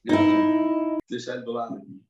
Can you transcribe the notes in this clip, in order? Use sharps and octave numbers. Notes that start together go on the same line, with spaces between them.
D#4 E4